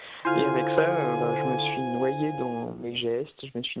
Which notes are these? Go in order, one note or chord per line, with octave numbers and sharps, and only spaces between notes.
D3 E4 F4 C5 F5 G#5 D#7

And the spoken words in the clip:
Et avec ça, euh, ben, je me suis noyé dans mes gestes, je me suis